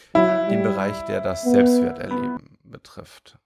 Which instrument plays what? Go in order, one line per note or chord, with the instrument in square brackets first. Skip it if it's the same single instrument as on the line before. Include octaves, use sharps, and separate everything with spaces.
[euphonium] F#3 [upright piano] E4
[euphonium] G3
B3
[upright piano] B3